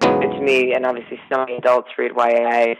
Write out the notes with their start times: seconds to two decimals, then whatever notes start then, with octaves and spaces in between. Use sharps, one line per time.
0.01 E2 G#2 C#3 F#3 G#3 B3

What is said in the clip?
to me, and obviously so many adults read YA.